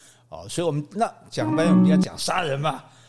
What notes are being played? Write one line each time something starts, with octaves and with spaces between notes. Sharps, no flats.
D#4
D4
F#3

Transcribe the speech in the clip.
哦，所以我们那讲半天，我们今天讲杀人嘛，